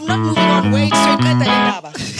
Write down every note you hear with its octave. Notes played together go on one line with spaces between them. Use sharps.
A2
F#3 A3 E4
G#2
G#3 C#4 E4 G#4
B2
G#3 B3 E4 G#4